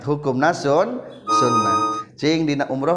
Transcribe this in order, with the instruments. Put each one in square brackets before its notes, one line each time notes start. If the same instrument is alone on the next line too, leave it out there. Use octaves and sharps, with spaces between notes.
[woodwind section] A2 D#4 D#6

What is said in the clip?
hukum nasun sunnah umroh